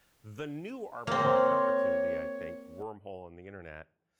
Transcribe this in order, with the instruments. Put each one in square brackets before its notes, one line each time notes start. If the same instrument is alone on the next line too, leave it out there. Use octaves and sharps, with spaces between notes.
[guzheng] A#3 C4 [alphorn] C#5